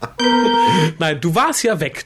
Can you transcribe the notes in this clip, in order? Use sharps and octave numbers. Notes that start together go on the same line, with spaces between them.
B3 A#4 B4 G6